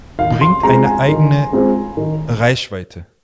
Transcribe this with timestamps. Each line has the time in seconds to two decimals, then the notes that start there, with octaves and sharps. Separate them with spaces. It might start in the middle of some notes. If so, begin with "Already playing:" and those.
0.19 D#3 F5
0.41 C6
0.63 G#3 C4 F4 A#5
0.86 G#5
1.09 D#3
1.52 G#3 C4 F4
1.97 D#3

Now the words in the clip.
bringt eine eigene Reichweite.